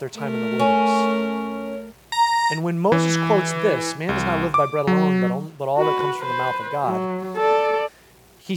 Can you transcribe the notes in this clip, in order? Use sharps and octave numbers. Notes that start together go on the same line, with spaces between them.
A3 A#4
C#4
A#5
E3
C2
D6
F#3
F#4 B4
B4 C5
F#3
A4 D5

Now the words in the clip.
their time in the wilderness. And when Moses quotes this, man does not live by bread alone, but, on, but all that comes from the mouth of God, he